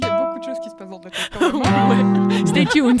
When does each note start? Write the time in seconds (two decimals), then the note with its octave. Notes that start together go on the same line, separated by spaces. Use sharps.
0.02 E4
1.64 A#2 G3